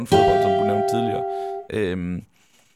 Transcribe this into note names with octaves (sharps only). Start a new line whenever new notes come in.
G4 E5 F5